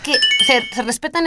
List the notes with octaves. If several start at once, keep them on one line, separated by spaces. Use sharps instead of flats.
A6
F#7
C#7
G7
C#7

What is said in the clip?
que se, se respetan